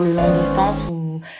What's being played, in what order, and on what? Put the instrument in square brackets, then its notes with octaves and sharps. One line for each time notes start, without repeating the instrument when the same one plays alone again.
[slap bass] G#1 [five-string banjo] B3 D5 F5 [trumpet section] C#4 [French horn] C5